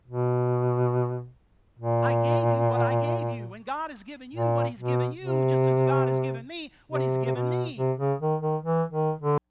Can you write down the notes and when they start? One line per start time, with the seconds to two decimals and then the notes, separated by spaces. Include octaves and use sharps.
0.08 B2
1.79 A#2
4.35 A#2
4.79 B2
5.21 C3
6.92 C3
7.25 C3
7.36 B2
7.78 C3
7.99 C#3
8.21 D#3
8.42 D#3
8.63 E3
8.92 D#3
9.21 D3